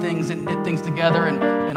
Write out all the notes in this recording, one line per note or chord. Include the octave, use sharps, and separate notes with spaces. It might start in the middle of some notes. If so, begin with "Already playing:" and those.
Already playing: F3 G#3
D#3 G3
G3 A#3
A#3 D4